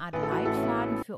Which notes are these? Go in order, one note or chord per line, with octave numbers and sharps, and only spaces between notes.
A1 B4
A4
E3 F#4 B4
A1 E4 A4
C#4
A2 B3 E4
A2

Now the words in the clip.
Art Leitfaden für